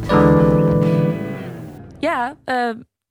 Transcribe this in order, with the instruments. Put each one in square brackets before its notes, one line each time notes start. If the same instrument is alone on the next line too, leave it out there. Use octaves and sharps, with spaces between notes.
[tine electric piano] D3 E3 G#3 B4 D5